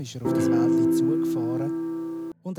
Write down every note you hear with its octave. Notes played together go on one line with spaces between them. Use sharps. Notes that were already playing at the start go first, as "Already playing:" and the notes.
C3 E3 C4